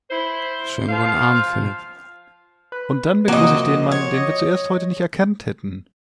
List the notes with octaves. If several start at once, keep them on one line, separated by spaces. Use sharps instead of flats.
E4 C5
F3 C5 F5
B4
C3 F3 A#3 F#4 D#5
C#5
D#5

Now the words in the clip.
Schönen guten Abend, Philipp. Und dann begrüße ich den Mann, den wir zuerst heute nicht erkannt hätten,